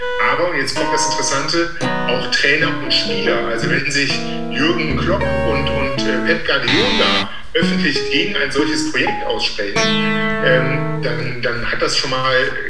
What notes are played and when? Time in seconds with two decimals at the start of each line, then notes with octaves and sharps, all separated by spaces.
0.01 B4
0.76 D#4 B4 C5 D#5
1.81 D#3 F3 F#3 B3
2.62 C3 D4 C5
2.86 E4
3.06 G#3 A#4
3.26 F4
3.62 D3 F3
4.10 E3 A#3
4.90 D2 C3
5.21 A#4 C#5 G5
5.97 A3 E4
6.68 G2
7.62 F#3
7.96 G#4
8.59 D#4
9.07 G#5
9.76 D#3 G#3 A3
10.36 D#3